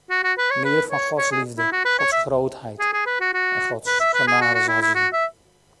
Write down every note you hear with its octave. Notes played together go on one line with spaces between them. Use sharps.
F#4
F#4
B4
C#5
B4
C#5
C#5
G#4
E4
F#4
B4
C#5
E5
G#4
G#4
B4
F#4
F#4
B4
E5
B4
G#4
F#4
F#4
E4
E4
F#4
E5